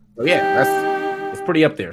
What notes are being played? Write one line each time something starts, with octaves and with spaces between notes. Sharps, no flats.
D#4 G4